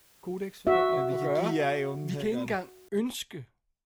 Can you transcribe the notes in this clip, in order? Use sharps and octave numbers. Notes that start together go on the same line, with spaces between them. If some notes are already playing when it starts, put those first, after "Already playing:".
F#4 E5